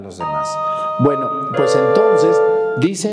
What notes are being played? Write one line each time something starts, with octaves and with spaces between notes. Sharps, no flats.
D#5 A#5 D#6
A4 B4 C#5 D5 F5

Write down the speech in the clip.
los demás. Bueno, pues entonces dice